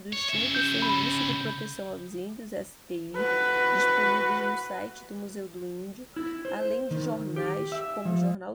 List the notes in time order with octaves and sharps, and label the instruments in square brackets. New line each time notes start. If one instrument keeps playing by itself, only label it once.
[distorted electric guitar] C#5
C#3 E5
[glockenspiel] G6
B5
[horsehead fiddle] F#4 B4
[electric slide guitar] E4
C5
D#3
G4
E5
F3